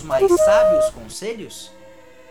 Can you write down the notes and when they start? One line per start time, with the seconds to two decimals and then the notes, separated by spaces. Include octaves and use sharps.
0.11 E5
0.20 G4
0.29 F4
0.38 D#5